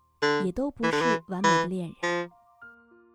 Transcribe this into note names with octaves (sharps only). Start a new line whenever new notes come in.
D3
E3
D3
E3
E3
F3